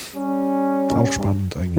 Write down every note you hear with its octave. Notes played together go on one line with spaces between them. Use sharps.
G3 C#4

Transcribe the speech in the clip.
Auch, auch spannend eigentlich.